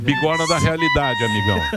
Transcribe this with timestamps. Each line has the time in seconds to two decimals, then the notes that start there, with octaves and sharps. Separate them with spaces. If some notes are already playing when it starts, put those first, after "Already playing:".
0.11 A5
0.29 B5
0.47 C#6
0.53 C6
0.78 B5
1.01 A#5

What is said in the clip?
Bigorna da realidade, amigão.